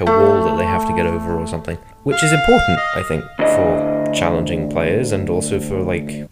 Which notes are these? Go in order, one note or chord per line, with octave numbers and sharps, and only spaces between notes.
A3
F5
D#5
D2 D#5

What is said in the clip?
a wall that they have to get over or something, which is important, I think, for challenging players and also for like